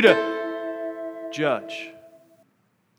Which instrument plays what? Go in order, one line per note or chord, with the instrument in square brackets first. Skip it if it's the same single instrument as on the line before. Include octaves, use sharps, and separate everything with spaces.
[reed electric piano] E4 A6 [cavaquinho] A4 C5 [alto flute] E5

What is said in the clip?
to judge?